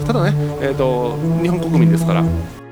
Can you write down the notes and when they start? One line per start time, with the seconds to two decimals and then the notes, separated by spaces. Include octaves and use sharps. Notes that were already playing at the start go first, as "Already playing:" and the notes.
Already playing: D3
1.22 E3
2.00 E3
2.28 E2